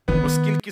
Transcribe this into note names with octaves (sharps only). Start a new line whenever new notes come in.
D#3 B3